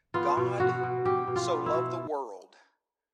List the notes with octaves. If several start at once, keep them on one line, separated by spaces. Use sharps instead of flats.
B3 F4
B2
B2 F#4
B2
B2 G4
B2
F4
B3
E4
B2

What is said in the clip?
God so loved the world